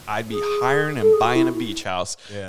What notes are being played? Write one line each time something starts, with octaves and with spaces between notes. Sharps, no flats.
G#4
A4
G#4
F#4
E4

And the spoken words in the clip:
i'd be hiring and buying a beach house Yeah.